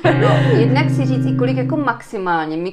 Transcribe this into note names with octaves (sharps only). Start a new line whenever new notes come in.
C3 D#3 C4 C#4 F#4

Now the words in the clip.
no, jednak si říct i kolik jako maximálně. My